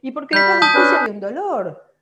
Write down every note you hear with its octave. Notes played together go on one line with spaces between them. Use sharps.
G3 G6 B6
A5 D#6 G6
C#4 D4 B4